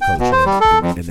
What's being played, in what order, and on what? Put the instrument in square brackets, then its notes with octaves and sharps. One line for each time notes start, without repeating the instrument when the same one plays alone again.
[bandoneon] G5
B2
C5
G3
A4
F2